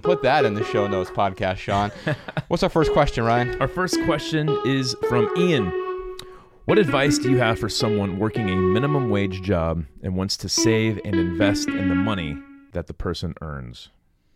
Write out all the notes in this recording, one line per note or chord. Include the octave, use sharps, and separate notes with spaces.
G#4
G#4
F#4
G#4
F#4
E4
G#4
A4
G#4
F#4
G#4
F#4
E4
C#4
D4
F#4
G#4
F#4
E4
E4
D4
C#4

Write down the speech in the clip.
Put that in the show notes podcast, Sean. What's our first question, Ryan? Our first question is from Ian. What advice do you have for someone working a minimum wage job and wants to save and invest in the money that the person earns?